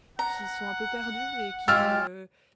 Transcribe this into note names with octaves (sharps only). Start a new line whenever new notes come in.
F#5 A#5
G#3 F4 G4 C#5 E6 F6